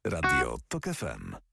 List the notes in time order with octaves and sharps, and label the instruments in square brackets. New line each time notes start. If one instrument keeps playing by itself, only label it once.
[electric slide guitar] F#4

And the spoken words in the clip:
Radio TOK FM.